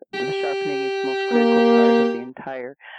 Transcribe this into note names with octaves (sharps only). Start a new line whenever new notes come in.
G4
A#3